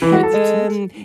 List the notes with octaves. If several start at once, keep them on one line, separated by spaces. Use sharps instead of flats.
E3
F#4
A4